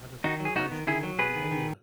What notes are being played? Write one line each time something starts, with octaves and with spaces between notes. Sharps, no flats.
D#3 D#4 F#4
F#3
G#4
B3 D#4 F#4
D#3
D#3 E4 G#4
F#3
B3 G#4 B4
D#3
D#3